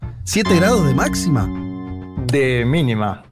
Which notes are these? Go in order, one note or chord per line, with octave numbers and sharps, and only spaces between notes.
F#2 C6 A6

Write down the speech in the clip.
¿7 grados de máxima? De mínima.